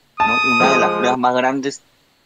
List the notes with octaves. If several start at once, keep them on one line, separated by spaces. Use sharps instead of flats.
A5 D#6
F3 G#3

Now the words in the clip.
¿no? Una de las pruebas más grandes,